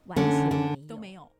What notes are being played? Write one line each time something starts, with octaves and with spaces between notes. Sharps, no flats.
D3 C#4
D3